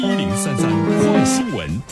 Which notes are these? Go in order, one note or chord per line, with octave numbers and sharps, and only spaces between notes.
G3
E3
G#3
G#3
C4